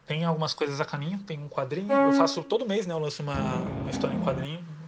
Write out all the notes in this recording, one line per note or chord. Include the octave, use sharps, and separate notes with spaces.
C#4
D#2 G#2 G#3
E3 F3 G3
F#1 B1 A2 C#3
F2 G3 B3 C#4
F1 F3 G#3 A#3
F#1 C2 C#3 F3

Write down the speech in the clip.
Tem algumas coisas a caminho, tem um quadrinho. Eu faço todo mês, né? Eu lanço uma, uma história em quadrinho